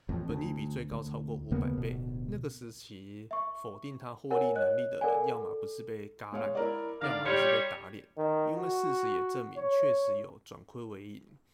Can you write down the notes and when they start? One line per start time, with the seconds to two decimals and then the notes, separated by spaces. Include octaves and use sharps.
0.09 A1 F2
0.29 D2
0.91 D2
1.51 D#2 C#3 A#3 B3
1.77 D1 B2
3.31 E5 C#6
4.30 A#4 C#5 F#5 G#5
4.55 C#5 D#5 F#6
5.01 A4 A#4 D5 F#5 G#5
5.35 A4
6.32 G#3 C#5 F5
6.55 E4 A#4 D5
7.01 D3 D#4 D5 F5 A#6
7.25 G3 C#5 C6
8.17 D#3
8.57 F#4
9.57 C#5